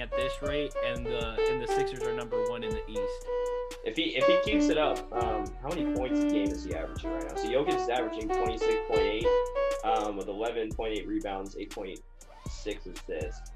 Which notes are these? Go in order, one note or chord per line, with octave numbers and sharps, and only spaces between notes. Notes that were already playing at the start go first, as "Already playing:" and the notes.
C#5
D5
C#5
A4
A4
G4
A4
B4
A4
B4
B4
C#5
D4
F#4
F#4
D4
D4
E4
G4
F#4
E4
F#4
A4
A4
B4
C#5
B4